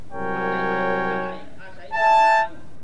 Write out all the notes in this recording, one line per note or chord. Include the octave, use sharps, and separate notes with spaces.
C2 F#3 A#4 C#5 G5 G#5
E5 G#5 A5